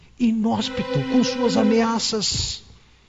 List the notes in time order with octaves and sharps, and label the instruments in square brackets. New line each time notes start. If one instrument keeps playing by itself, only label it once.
[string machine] C4 B4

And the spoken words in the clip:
inóspito, com suas ameaças.